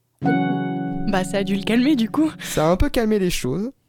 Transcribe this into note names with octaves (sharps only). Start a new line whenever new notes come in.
C#3 E3 F#3 C#4 F#5